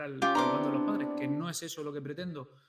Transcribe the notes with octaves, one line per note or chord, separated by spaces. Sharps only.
C#4 F4 G4
B3 C4 D4 E4 A#5 C6 D6